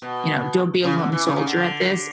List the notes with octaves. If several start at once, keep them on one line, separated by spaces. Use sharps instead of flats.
B2
C#3
D3
E3
C#3
C#3
D3
D3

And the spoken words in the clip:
you know, don't be a lone soldier at this.